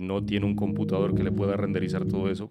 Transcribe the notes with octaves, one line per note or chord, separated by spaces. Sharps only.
G#2
G#2
D#3
F#3
G#2
G#2
D#3
F#3
G#2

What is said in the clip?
no tiene un computador que le pueda renderizar todo eso